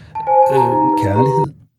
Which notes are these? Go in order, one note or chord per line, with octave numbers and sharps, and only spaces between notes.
A5
C5 G#5
A5
G4
A#5
D#4
B4
G4 A#5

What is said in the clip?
øh, kærlighed,